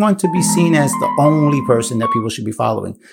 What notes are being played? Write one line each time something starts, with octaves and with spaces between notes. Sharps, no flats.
A5
E3 G#3 B3 A#5
A#5
B5
A#5
C6
B5
C6
C#6